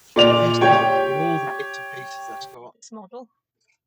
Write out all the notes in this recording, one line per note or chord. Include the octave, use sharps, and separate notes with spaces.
A#2 D5 F7
G4 C#5 G5